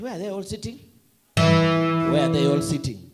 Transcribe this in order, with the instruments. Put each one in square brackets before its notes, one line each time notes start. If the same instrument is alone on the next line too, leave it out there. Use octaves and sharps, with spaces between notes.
[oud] E3